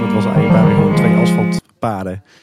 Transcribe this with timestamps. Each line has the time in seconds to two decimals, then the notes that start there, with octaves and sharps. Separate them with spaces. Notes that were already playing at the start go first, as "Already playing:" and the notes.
Already playing: G3 A#3
0.36 D#3 G3 A#3
0.50 F3
0.63 D#3
0.77 D#3
0.90 F3 G#3